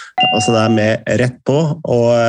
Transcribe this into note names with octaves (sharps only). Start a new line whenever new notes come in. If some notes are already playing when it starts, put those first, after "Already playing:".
F#5 F7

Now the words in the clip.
Altså, det er med rett på og